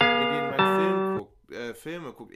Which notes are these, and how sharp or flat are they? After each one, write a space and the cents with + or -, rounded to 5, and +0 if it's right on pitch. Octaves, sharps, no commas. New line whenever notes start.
B3 -45 G#4 +0 F5 +0
G3 -40 A5 +5